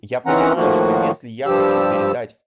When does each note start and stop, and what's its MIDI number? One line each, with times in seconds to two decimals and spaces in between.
0.26 0.53 51
0.26 0.53 52
0.26 0.53 60
0.26 0.53 61
0.26 0.53 78
0.26 0.53 82
0.56 1.11 45
0.56 1.11 51
0.56 1.11 53
0.56 1.11 58
0.56 1.11 66
1.46 2.12 43
1.46 2.12 53
1.46 2.12 55
1.46 2.12 67
1.46 2.12 88